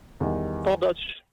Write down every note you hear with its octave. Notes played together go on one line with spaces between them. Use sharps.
E2 D#3 G3